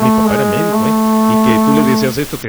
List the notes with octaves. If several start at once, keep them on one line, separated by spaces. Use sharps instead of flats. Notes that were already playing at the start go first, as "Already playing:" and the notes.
Already playing: A3
G#3
A3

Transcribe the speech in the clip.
mi papá era médico, ¿eh? y que tú le decías esto, te